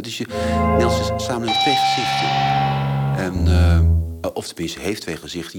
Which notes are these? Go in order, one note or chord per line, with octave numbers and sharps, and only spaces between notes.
E2 A2 A3 G#4 C5 F5
C#2 G5
E2